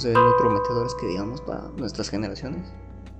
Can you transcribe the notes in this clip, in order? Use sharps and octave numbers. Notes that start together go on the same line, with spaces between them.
B4 B5 C6 D#6 G6